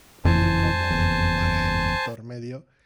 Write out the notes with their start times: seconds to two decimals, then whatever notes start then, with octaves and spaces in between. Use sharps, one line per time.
0.25 F#1 F2 E3 C5 G#5 A5
0.91 F#1 E2